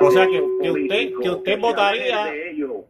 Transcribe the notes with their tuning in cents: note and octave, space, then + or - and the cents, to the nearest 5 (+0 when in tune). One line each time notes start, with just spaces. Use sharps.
F#4 +30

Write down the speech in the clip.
O de sea, que- que usted- que usted votaría- de ellos.